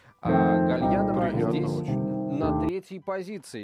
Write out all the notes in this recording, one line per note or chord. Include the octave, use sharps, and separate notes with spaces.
F2 D#3 A3 C4
C2 A#2 G3 C4 D#4
D3 F3 A#3
C3 D#3 G3 C4
D#2 D#3 A3 D4 G4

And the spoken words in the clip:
А Гальянова Приятно здесь очень. на третьей позиции.